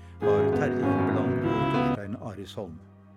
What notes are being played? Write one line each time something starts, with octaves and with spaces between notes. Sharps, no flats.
G#1 G#4
F#2
B3
F#3
G#1 C#4
F#2
B3
F#3
C#2 E4
C#3
B3